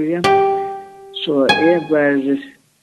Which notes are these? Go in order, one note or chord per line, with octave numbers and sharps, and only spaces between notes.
G4
G#5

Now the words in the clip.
ja. Så jeg var,